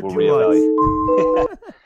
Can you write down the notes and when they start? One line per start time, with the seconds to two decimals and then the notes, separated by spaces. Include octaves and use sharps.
0.16 A4
0.47 D#4
0.78 C6
1.08 B4